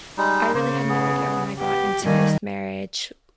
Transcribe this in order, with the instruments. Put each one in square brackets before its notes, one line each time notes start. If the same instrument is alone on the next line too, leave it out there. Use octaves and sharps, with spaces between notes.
[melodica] G3 G#3 D#4
[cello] C#3 [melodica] A#3 C5
[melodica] B3 G#4
[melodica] B3 [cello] G4
[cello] D#3 G3 [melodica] A3 A#3 G#5